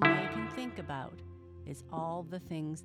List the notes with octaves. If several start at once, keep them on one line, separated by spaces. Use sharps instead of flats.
D3 E4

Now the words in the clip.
Mae can think about is all the things